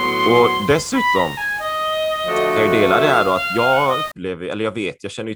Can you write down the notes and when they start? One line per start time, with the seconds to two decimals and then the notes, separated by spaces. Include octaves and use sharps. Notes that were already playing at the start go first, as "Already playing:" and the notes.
Already playing: A2 F#3 B3 C6
0.94 B5
1.16 A#5
1.37 G#5
1.60 D#5
2.25 D3 F3 A3 D4 F#4
2.91 E5
3.13 F5
3.34 F5
3.56 F5
3.73 F#5
3.89 D#5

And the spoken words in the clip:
Och dessutom kan ju dela det här då att jag upplever, eller jag vet, jag känner ju